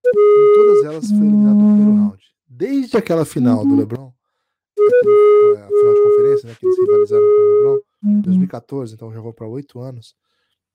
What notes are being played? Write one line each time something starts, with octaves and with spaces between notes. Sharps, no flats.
B4
G#4
B3
G#3
B3
C#4
G#4
B4
G#4
G#4
F#4
F#4
G#4
G#4
G#3
F#3